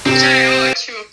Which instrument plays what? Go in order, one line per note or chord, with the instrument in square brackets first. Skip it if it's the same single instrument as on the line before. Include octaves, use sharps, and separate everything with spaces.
[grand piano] C3 [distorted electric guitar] C4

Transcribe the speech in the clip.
Já é ótimo.